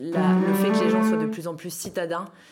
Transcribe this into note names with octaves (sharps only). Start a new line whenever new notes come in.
F#3
G3
A3